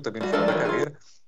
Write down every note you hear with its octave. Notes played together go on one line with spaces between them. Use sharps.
G3 F#4
F3 G#3 D4 A4 A#4
D#3 E3 C#5
F4 G#4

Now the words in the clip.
também no final da carreira.